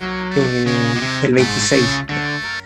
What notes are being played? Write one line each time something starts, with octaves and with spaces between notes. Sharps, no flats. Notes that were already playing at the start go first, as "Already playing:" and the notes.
Already playing: F#3 A#3
A3
C#3 G#3
B2
C3
G#2 A3
C#3
D3 A3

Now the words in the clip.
el 26, creo.